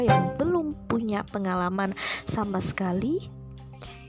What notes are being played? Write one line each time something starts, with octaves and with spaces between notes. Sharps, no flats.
A2 C#3 G3 C5 G5